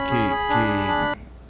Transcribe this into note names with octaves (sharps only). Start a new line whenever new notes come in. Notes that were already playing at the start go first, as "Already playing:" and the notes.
Already playing: C#4 B5
G#4
G#4
D4
G#4
D4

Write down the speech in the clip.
Que, que